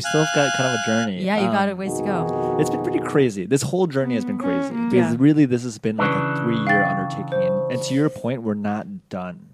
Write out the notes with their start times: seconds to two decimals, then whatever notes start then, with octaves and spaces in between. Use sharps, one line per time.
0.05 F5 G#5 F#6
1.85 F2 B2 D#3 D#4 F#4 G#4
4.00 B3
4.42 C#4
4.75 A#3
5.98 C#3 E3 D4 B4
6.67 F5 G5 A6
7.32 C5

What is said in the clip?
still have got kind of a journey. yeah you got a Um, ways to go It's been pretty crazy. This whole journey has been crazy because Yeah. really this has been like a three year undertaking. And, and to your point, we're not done.